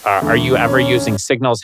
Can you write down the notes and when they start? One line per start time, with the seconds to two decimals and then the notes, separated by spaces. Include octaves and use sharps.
0.21 E2 D3 A3
0.66 C#4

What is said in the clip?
Uh, are you ever using signals?